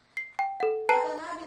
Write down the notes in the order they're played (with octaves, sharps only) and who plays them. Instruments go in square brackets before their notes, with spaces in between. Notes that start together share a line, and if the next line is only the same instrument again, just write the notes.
[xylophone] C7
G5
A4 F#5
B4 A5 A#5 F#6 C7 D#7